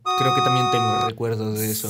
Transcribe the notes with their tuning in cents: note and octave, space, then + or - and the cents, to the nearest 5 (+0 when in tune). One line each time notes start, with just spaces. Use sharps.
F#4 -5 D#6 +0